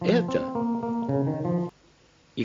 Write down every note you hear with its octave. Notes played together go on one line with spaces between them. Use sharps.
F3
C4
A#3
A#3
C#3
D#3
F3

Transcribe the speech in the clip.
это, и